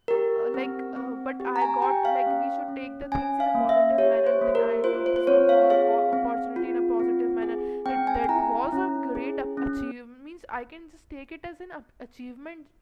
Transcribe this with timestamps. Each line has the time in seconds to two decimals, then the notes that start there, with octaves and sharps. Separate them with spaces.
0.08 G4 A#4
0.54 C4
0.96 C4
1.40 G4
1.56 A#5
1.62 G#5
1.82 G4 G5
2.05 F5
2.26 C#4
2.68 C#4
3.12 C#4 G#5
3.40 F5
3.55 A#3
3.69 E5
3.98 G4 C#5
4.27 C5
4.41 A#3
4.55 A#4
4.84 F4 C5
5.06 C5
5.16 C5
5.27 C4 C#5
5.49 F5
5.70 G#4 F5
6.13 C4
6.56 F4
6.99 C4
7.42 G#4
7.86 C4 G5
8.07 G#5
8.29 E4 A#5
8.72 C#4
9.15 G#4
9.57 C#4